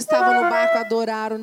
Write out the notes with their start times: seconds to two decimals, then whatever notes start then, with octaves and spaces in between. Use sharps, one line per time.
0.09 D#5
0.19 F#4
0.30 F#5
0.41 F4
0.52 E5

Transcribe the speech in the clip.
estavam no barco adoraram,